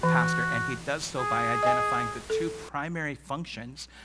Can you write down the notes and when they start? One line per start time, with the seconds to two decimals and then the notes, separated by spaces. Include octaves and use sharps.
0.03 E3 F#4
1.19 G#4
1.63 D#5 G#5
2.30 A4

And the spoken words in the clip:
pastor. And he does so by identifying the two primary functions